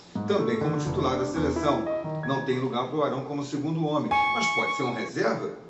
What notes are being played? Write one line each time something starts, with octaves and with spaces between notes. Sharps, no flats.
G#2
A3
D3
F1
D4
E2
E4
D#5
D#3
G#6
G#5 C#6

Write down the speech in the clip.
também como titular da seleção. Não tem lugar para o Arão como segundo homem, mas pode ser um reserva.